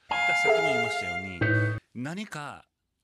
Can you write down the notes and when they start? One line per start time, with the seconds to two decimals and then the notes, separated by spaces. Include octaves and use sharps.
0.11 F5 G#5
0.45 G#4 A4 E5
1.41 A2 D#4 B4 C#5